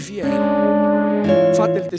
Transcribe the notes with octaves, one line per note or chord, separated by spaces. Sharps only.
G#3 C#4 D4
E3 F4 C#5